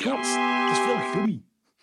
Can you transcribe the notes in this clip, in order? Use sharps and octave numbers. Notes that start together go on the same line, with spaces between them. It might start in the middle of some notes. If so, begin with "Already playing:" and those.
B3 G4 E5 G#5 C6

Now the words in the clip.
gewoon... Het is veel gummy.